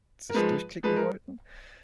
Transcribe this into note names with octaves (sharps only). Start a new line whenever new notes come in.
A#4
G#2 F3 G#3 B4
G#2 F3 G#3 B4
A#4